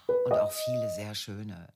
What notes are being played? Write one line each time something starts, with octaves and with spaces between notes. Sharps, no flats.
B4
D#5